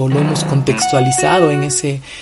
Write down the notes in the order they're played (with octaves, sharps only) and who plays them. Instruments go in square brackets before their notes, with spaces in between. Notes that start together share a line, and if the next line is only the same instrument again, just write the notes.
[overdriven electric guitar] D#3 F#3
A2
F#5
F#4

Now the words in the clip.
o lo hemos contextualizado en ese